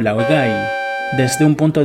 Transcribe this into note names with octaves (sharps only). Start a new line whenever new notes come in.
C#5 G5